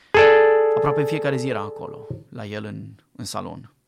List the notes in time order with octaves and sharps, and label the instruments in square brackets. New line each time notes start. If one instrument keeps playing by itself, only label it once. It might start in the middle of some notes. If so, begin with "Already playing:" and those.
[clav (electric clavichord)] G#4 A4 D5